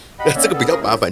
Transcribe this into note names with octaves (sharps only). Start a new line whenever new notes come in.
G4 D#5 F#5 B5
D3 D#3 A#3 C#4 A4 C#5
G3 B3 C#4 G#4 A4
C#3 G#4 A#4
F#2 F3 E4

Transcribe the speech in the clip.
那 这个比较麻烦。